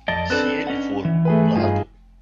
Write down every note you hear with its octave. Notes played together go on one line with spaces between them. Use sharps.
F2 D5 D#5 A5
C4 D4 A4 B4 F#6
C#4 D#5 F#5
E3
A3 G#4 B4
G2 D#4 F4 G#4